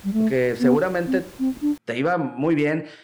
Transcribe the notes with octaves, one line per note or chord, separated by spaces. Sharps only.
G3
A3
B3
C4
C4
D4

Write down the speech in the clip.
porque seguramente te iba muy bien.